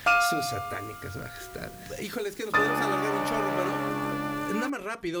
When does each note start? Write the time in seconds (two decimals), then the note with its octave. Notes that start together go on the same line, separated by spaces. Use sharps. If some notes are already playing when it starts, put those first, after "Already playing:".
0.06 F5 D6 F6 D#7 E7
2.54 C#2 D4 D#6 A6